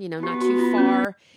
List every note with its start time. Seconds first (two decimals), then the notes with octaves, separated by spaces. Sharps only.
0.23 B3 G4
0.41 F#4
0.59 F4
0.78 C#4